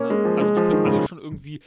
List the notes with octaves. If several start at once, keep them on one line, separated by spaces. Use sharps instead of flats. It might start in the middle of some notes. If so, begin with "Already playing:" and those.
Already playing: A#3 C#4
G#3
F3
G#3
F3
D#3
C#3